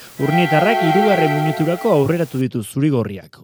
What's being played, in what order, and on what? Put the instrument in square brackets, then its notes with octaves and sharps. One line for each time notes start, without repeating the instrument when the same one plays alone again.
[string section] F#4 A4 E5 F5 G5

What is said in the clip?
Urnietarrak irugarren minuturako aurreratu ditu zurigorriak.